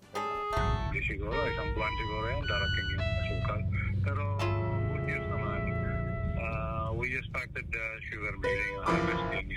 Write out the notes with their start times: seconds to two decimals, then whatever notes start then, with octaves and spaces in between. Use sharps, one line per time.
0.15 G3 C#4 G#4 A4
0.53 F#3 A3
1.31 A#4
1.78 B5
2.43 F#6
2.99 E5
4.39 F2 G#3 F4 G#4 A4 E5
8.44 B4
8.86 F#1 E3 F3 B5 D6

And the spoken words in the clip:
Ayun. Hindi siguro, isang buwan siguro yan, darating yung asukal. Pero good news naman, uh, we just started the sugar milling harvesting